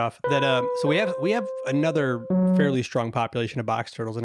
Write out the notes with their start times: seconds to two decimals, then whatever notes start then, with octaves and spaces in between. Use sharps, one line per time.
0.24 B4
0.87 C5
2.30 F#3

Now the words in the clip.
off. That um, so we have we have another fairly strong population of box turtles in